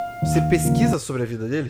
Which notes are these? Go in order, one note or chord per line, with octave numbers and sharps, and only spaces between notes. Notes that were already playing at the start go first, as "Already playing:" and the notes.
Already playing: F5
D#2
C#3 F3 A#3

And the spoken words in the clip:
Você pesquisa sobre a vida dele?